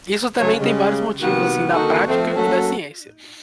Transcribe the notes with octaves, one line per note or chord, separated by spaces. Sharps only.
C#3 F#3 G#3 A3 B3 C#5
C#3 G3 G#3
C3 D#3 G3 A#3 B3 F#4
D3 D#3 A#3 D#4 F#4 A4
F3 A3 C4
F#3 A3 A#3 C#4 F#4 A4